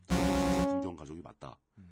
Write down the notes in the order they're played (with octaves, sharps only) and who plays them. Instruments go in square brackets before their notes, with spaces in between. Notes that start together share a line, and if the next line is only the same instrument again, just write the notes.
[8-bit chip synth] C2 F3 F#3 [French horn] C#4